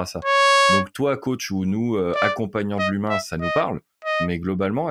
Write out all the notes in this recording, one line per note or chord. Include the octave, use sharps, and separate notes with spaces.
C#5
D5
D#5
E5
D#5
D#5